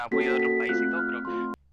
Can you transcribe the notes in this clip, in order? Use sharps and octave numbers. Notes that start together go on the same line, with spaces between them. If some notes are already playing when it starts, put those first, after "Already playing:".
A#3 C#4 F#4 A4 B6
B6
A3 C4 F4 F#6
F6
A3 C4 F4 C6